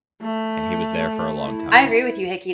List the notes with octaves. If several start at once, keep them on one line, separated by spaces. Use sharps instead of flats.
A3
E4